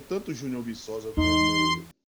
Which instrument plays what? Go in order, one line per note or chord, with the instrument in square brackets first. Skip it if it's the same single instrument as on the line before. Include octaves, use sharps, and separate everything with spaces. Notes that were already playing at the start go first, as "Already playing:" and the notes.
[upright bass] E2 [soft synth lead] D#4 [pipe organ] C6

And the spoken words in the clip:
Tanto o Júnior Viçosa como